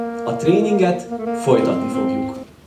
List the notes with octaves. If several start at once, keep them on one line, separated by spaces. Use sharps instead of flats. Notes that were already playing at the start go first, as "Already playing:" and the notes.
Already playing: A#3
A#3
A3
A#3
C4
C4